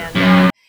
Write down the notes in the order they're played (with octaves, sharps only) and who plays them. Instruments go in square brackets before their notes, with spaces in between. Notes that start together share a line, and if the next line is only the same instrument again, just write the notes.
[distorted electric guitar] F#2